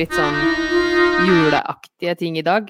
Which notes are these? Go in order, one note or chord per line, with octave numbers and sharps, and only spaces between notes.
D#4 F4
D4
D#4
E4
F4
D4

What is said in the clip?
litt sånn juleaktige ting i dag.